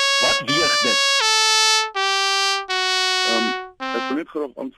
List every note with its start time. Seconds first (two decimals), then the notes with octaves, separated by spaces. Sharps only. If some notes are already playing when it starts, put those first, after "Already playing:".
Already playing: C#5
0.48 D5
0.84 C#5
1.21 A4
1.96 G4
2.70 F#4
3.81 C4